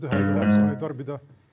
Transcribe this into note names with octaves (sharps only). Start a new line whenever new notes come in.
G2
G#2